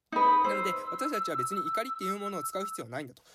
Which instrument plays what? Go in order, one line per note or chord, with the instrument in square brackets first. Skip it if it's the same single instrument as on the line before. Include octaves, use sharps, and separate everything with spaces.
[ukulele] D#4 B4 [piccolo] D#6
[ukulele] C5 [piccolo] E6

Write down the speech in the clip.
なので、私たちは別に怒りっていうものを使う必要はないんだと。